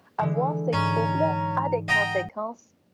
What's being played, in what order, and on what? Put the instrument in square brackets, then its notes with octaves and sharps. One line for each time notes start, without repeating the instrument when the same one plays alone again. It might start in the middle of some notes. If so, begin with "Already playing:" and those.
[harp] D3 E3 G#3
[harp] G#2 [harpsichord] C#4 [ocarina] A#5
[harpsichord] D#5 G5 A#5 [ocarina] F#5